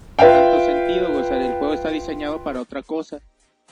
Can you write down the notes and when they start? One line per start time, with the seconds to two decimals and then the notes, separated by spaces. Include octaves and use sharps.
0.19 F4 B4 E5 F5 G5